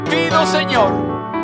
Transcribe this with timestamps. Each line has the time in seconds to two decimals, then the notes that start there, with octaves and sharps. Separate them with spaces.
0.06 E3
0.31 F#3
0.75 E2